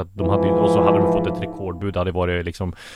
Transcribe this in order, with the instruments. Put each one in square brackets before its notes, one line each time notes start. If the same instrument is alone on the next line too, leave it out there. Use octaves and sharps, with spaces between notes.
[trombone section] G#2 E3 F3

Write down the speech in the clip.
att de hade och så hade de fått ett rekordbud. Det hade varit liksom